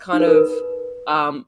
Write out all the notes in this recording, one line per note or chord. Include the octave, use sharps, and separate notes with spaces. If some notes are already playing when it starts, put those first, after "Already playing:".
D#4
B4
A#4
B4